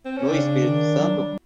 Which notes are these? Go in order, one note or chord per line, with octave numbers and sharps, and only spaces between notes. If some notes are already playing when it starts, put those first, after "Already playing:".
C4
C#4
C#3 D4
D#3
F#3
G3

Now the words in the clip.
no Espírito Santo,